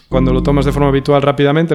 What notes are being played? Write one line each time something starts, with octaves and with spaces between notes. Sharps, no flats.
G1 F3 D#4 C6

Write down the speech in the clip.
cuando lo tomas de forma habitual rápidamente